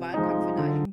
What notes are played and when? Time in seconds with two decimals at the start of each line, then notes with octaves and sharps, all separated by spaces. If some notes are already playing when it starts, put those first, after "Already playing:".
Already playing: C3 F3
0.14 F3 G#3 D#4
0.58 D3